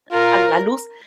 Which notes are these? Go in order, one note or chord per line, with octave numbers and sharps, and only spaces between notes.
F4 A#4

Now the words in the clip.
a la luz